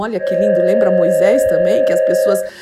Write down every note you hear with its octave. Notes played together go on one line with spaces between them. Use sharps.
C5 C#5 D#5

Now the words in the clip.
Olha que lindo, lembra Moisés também, que as pessoas,